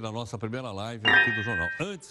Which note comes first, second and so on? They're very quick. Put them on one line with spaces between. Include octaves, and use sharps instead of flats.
F7 A#6 A6 G6 D#7